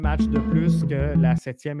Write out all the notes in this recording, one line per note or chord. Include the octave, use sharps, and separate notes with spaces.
C#2
A3
A3
E3
E3
C#3
C#2
E3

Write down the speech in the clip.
match de plus que la septième